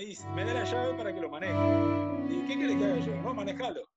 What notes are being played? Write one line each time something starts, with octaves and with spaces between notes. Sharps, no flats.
G2 D3 E4 F#4
G2 D#3 D4 E4
B3 C#4
F#2 C#3 E3